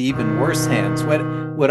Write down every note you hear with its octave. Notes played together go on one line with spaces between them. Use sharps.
B2 D#3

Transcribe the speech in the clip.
even worse hands. What what